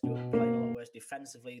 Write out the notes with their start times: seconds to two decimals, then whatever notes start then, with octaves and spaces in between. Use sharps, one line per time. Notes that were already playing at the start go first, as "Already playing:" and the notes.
0.03 B2
0.33 A#3